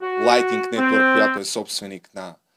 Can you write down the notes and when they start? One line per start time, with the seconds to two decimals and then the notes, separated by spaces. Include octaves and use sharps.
0.01 F#4
0.78 C4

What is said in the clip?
Lighting Network, която е собственик на,